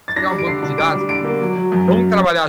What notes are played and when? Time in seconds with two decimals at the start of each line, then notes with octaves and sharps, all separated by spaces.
0.08 A6
0.16 D4 A#6
0.31 G3
0.39 D7
0.47 D3 C7
0.63 D4
0.78 D4 D7
0.93 G3
1.09 D3 D7
1.24 A#3
1.41 F#3
1.56 F#3
1.72 F#2
1.88 F#2